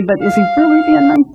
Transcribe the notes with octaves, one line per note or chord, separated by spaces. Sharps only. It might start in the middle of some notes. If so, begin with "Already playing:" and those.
F5
F5